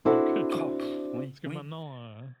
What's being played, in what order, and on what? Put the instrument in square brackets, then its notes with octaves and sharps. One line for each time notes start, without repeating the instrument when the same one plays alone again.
[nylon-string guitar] C4 D4 E4 F#4 A4